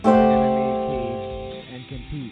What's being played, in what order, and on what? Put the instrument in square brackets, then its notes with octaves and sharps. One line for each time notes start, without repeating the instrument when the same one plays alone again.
[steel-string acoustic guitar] A3 G4 C5 F#5